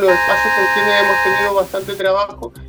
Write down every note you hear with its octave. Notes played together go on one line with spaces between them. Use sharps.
C5 G#5 A#5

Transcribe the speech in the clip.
los espacios con quienes hemos tenido bastante trabajo